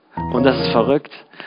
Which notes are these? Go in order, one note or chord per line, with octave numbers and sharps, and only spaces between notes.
E2 A#5
C#3 C#5
F3 A#4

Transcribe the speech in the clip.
und das ist verrückt,